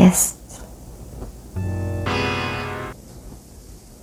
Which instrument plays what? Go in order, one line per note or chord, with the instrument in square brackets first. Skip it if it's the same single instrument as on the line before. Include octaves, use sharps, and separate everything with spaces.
[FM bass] F#2 [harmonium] A#2 D#3 A5
[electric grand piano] G#2 C3 F3 [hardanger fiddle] B3 G#4
[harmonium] B2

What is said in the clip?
ist.